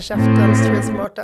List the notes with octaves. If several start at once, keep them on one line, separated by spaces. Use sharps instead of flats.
A2 C4